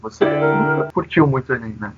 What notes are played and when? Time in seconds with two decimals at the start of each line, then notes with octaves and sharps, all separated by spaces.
0.22 D3 E4 G4 D5
0.41 A#4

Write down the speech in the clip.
Você nunca curtiu muito o Enem, né?